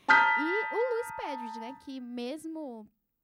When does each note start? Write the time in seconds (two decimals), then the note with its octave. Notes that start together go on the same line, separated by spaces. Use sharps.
0.08 A5 A#5 D#6 F6 G6 B6